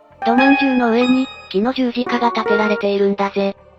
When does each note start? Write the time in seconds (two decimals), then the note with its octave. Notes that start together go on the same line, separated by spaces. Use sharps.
0.22 G5
0.38 G#5
1.01 D#6
2.07 F#4
2.46 A#4